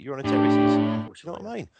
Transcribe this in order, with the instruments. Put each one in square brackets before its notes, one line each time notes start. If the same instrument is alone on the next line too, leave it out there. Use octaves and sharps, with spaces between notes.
[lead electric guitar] A2 [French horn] D4 [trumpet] G4